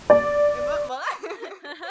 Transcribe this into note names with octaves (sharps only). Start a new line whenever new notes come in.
D5